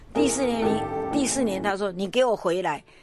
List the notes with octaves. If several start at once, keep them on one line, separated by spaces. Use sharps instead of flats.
F1 E2 C3 E3 G#4 A#4
A1 G2 D#3 G4 A4
D#2 C#3 E3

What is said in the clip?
第四年你第四年他说你给我回来。